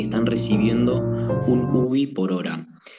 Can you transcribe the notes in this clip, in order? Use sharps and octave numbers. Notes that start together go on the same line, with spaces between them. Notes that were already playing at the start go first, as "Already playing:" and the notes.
Already playing: B1
A#2
B1
A#2
F#1 C5
C#3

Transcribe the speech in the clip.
están recibiendo un UBI por hora.